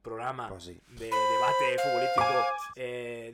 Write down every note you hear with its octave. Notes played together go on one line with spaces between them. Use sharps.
C5 B5
F5
G#5 D6